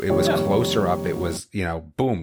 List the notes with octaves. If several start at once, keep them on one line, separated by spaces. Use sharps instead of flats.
F2 C3 D#3 G3 A#3 C#5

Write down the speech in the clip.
It was Yeah. closer up. It was, you know, boom.